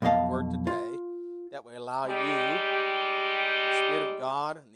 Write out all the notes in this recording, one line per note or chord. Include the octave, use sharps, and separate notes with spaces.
B1 F2 B2 D#5 F5 A5
F4
G3 G#3 D#4 G4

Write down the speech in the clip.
your word today, that we allow you, the Spirit of God and